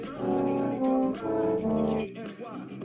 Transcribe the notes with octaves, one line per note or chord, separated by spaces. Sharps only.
B2 D#3 G3 C#4 F#4
G3 C4
G#2 C#3 E4 A4
D#2 A3